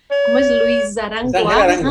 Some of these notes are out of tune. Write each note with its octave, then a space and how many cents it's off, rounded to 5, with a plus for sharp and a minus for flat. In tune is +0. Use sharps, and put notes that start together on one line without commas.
C#5 +35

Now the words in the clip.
¿cómo es? Luis Arango.